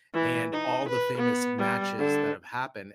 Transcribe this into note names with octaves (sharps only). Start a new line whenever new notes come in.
E3
D#4
B4
B3
G3
D3